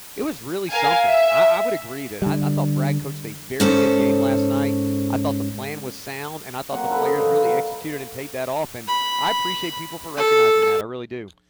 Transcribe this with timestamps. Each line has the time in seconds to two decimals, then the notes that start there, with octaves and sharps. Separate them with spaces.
0.70 A#4 F5 G#5
1.08 E5
2.22 D3 G3
3.60 G#2 C#4 A4 C5
6.71 F#3 A#3 C4 F#5
6.88 C#4 F4 A4 B4
7.03 A4 C#5 D#5
7.17 G2 D3 D#3 F3
7.45 B3 F#4 G#4 A#4
8.88 B5
10.17 A4